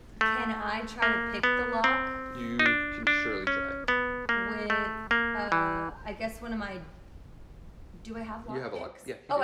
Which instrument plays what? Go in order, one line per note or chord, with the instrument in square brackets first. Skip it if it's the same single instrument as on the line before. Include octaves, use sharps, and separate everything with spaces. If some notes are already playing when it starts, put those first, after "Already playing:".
[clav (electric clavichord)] A3
A#3
B3
C4
D#4
D4
D4
C#4
B3
A#3
A3
A#3
E3